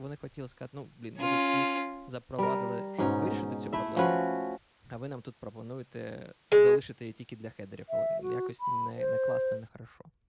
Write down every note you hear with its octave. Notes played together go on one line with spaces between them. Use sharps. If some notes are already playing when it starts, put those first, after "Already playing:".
C#4 F4
G3 A#4
G#2 B2 C#4 D#4
A3 E4 E5
F3 C#4 F#4 B4
G#3
E5
F#4
B5
C5